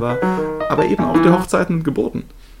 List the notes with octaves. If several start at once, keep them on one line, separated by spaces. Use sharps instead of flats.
B4
F#3
D#3
D#5
A5
E2
E3
F#3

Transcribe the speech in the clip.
war, aber eben auch der Hochzeiten und Geburten